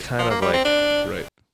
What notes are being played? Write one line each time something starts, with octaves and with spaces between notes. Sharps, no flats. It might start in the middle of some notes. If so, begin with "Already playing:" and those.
F3
A#3
G3
C4
D4